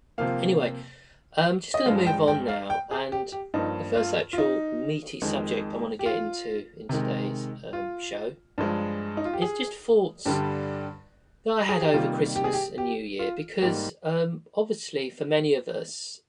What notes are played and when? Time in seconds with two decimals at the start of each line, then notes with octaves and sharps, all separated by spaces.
0.18 C3 F3 A#3 F5
1.74 D#5
1.86 G2 F3 G#3 F5
2.07 G5
2.28 G5
2.48 F5
2.70 G5
2.91 G#4
3.12 G4
3.32 G4
3.54 G2 F3 A#3 D#4
3.96 F4
4.33 F4
4.38 D#4
5.22 F2 D#3 G#3
5.99 G4
6.06 F4
6.89 C3 D#3 G#3
7.73 F4
8.58 G2 F3 G#3
9.17 D#4
9.25 F4
9.33 G4
9.42 G#4
10.25 G2 D3 G3 G4
11.69 G#4
11.81 G4
11.93 C3 D#3 G3 A#3 F4
12.36 G4
12.44 G#4
12.53 G4
12.78 G4
13.19 F4
13.61 G#2 G3 A#3 G4